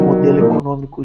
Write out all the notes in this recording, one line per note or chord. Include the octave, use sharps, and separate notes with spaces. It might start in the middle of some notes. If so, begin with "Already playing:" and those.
Already playing: C2 C3 D#3 F#3
A#2 F3 A#3 D#4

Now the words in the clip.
modelo econômico